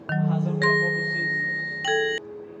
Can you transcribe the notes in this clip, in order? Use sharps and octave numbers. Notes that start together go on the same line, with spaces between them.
D#3 F#3
G#4 C6 A#6
A4 G5 G#6 F#7